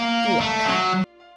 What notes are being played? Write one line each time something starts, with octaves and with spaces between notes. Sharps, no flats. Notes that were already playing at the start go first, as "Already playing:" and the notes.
Already playing: A#3
A3
F#3